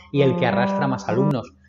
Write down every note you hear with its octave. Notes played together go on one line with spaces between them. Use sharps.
F3
G3
F3
G3